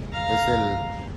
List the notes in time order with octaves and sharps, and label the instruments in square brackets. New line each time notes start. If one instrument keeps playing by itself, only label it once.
[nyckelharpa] F5 A#5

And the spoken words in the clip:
es el